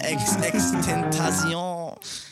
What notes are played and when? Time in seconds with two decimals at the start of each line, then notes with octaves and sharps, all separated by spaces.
0.12 G#3
0.28 A1
0.41 D#5
0.55 F2
0.74 D2
0.87 A#1
1.03 D#3
1.24 F#2
1.38 F6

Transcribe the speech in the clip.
XX Tentation.